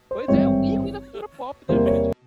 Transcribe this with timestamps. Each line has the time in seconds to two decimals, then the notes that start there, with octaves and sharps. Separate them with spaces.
0.11 C5
0.28 G#1 G2 E3 G3 C4 C#5
1.69 E2 C3 E3 G3 A#3 C5
1.86 C#5